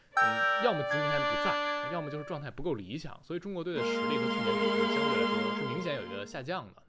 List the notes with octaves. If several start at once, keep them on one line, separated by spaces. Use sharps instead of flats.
A#4 D5 G5 E6 G6
D4 G#6
G#3 A#3 A#4 F5 C6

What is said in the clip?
嗯，要么今天不在，要么就是状态不够理想，所以中国队的实力和去年比是相对来说是明显有一个下降的。